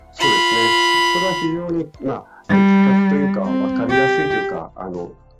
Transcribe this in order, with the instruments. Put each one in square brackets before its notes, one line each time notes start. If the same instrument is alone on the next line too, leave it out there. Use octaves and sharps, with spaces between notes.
[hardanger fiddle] F4 B5
[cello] G3
C4
G4